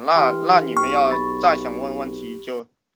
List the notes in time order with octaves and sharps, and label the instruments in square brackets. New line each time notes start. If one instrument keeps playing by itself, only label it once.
[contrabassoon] E3 [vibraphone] G4 [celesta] G5 C6 F6
[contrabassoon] B1 [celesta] G5 F6 [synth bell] C#6
[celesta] B5 A6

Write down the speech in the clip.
那那你们要再想问问题，就